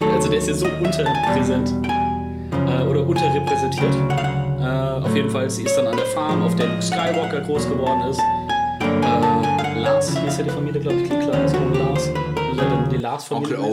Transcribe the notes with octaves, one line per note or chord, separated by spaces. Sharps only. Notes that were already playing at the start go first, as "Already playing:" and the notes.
D#2 D#3 F#3 A3 A4
D#5
E5
A5
G#5
E2 B2 G3 A5
G5
G#5
F#2 C#3 F3
G#5
G#5
D2 C#3 F#3 G5
F#5
F5
F#5
A2 F#3 A3
C#5
B4
C5
A2 F3 G#3
D#5
F#5
F5
E5
F5
F#5
E2 B2 F#3 A#3
A5
A5
G#5
G2 D3 F#3 A#3 G5
G#5
A5
G#5
F5
F#5
C#5
F2 C#3 E3
E5
F5
B4
F4
D4
D#2 D3 F3 C#4
F#4
G4
C5
B4
A#4
D#2 C#3 F#3 G#4